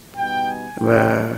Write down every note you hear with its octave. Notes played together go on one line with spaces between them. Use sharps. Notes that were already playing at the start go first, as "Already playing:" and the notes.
B2 G3 B3 D#4 G5
G#5
C#3 E3 A3 D4 G5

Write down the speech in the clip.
و